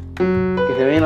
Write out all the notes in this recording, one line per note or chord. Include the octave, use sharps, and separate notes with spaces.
F#3
B4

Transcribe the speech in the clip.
que se me vino